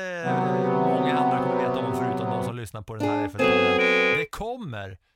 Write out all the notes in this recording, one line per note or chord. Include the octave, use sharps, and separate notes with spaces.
C3 F#3 B3
D4 G#4
F#3 B3 C4 G#4 A4 E7
G#3 D7